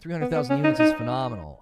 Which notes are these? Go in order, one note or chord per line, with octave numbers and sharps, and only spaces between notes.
B3
B3
C#4
D#4
D#4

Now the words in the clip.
300,000 units is phenomenal.